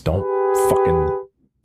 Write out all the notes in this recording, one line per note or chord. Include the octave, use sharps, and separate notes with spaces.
G4 G#4 B4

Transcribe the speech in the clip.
Don't fucking